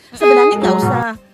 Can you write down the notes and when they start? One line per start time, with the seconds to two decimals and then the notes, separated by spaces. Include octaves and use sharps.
0.21 G#4
0.52 G#3
0.62 F#3
0.82 B2